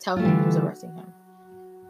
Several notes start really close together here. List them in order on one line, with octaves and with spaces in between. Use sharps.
F4 A3 G3 E3 D3